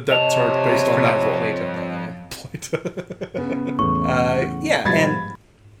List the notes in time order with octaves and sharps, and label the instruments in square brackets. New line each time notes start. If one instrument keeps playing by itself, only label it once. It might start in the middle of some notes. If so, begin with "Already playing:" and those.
[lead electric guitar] F2 A5 [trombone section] C3 [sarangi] C#5 [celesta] D#5 F7
[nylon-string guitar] C#3 [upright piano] B3
[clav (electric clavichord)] E2 A2 [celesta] C#6
[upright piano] F#5
[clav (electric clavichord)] G#2 B2 F3 [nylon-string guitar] G3 F#5 [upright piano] B5 G#6 A6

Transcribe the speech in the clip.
depth chart based it's on that role, Plato, by the way. Plata. Uh, yeah, and